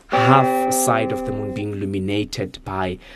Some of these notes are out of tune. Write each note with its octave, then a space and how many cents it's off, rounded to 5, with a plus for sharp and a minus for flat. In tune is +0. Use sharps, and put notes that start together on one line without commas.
C4 -25 G4 +0 C#5 +45